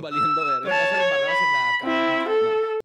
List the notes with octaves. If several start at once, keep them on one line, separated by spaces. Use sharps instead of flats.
E6
C#5 A5
C#5
B5
C4 E4
A4